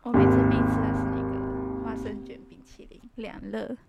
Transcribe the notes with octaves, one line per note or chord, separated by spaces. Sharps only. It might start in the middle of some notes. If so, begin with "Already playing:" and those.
G#1 D#2